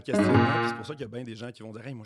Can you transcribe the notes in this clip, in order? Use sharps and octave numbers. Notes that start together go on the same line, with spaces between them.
G#3
G#2
F#3
C#3
A#2